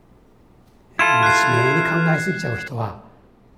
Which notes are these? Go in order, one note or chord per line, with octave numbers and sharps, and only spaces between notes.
E4 F4 A4 G#6 E7
F#6 C7